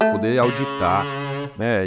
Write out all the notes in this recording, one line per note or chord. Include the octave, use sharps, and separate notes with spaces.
A3
C#3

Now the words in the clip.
poder auditar, né?